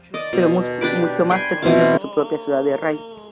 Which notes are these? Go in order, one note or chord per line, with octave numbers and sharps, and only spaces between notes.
D5 D#5
B2
D4 G4 B4 D5
G5 G#5 B5 C6
B2 E3 C4 F5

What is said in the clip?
pero mucho más pequeño que su propia ciudad de Ray.